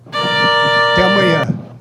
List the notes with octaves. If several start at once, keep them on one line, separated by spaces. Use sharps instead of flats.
A#4 D5